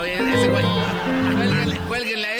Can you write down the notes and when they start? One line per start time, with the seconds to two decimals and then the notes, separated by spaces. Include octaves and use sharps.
0.19 C4 A#4
0.33 G#2 B4
0.48 F3 C5
0.63 F3 A#4
0.77 F3 A4
0.92 F3
1.06 C4
1.21 G#2
1.36 G3
1.50 D3
1.65 F2